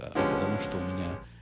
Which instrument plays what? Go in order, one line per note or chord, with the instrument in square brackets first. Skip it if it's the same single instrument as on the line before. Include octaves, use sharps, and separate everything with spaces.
[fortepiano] D3 F3 G#3 B3 C#4 G4